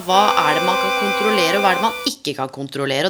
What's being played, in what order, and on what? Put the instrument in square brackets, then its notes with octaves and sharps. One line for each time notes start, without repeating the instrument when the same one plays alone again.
[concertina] C4 C5 [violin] B4 D6